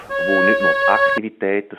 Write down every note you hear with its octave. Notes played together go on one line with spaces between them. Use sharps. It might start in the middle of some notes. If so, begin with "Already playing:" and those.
C#5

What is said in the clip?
wo nicht nur die Aktivitäten,